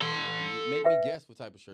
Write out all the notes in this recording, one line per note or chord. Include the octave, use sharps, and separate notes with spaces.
A4 C6
B4 E5 G5